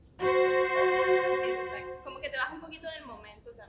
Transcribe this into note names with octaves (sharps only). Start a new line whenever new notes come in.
F#4 C5